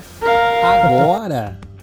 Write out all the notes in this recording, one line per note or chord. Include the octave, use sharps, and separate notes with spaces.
A#4 F5